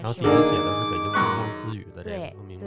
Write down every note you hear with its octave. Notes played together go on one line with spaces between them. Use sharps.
D3 A#3 D#4 G#4 D5 D6
F#2 C#6 F#6